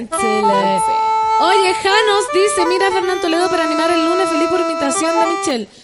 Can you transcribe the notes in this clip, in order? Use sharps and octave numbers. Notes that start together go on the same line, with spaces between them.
E4
G4
A4
B4
A4
B4
D5
A4
B4
B4
A4
G4
E4
E4
G4
E4
A4
G4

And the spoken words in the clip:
en Chile. Sí. Oye, Janos dice, mira a Fernán Toledo para animar el lunes feliz por imitación de Michelle.